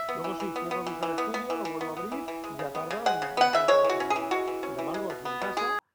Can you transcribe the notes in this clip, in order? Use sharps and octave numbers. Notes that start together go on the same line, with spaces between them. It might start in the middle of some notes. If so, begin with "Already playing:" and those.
Already playing: E5
B3
E3
E3
B3
B3
E3
E3
B3
B3
E3
E3
B3
B3
E3
E3
G#3
C#3
B3
C#3
G#3 F#5
C#3
B3 F#5
C#3 E5
G#3 C#5
E3
F#4
C#4
G#4
E3
G#3 F#4
E3
C#4
E3
G#3
B2
B3
B2
G#3 G#4